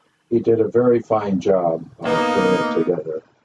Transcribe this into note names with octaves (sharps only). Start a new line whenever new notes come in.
A#3 B3 D#4